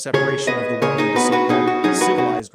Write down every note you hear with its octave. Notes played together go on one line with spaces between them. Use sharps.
C#3 G#4 C#5
B3 B4 D#5
C#3 G#4 C#5
D#4 G#4
B3 F#4 B4
F#4 B4
B2 D#4 G#4
F#4
F#3 C#4 D#4 G#4
F#4 B4
B2 F#4